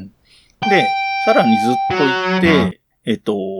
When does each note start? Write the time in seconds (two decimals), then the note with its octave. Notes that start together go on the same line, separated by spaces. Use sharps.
0.63 G5
1.91 F#3
2.44 F#2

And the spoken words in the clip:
うん。で、さらにずっと行って、えっと、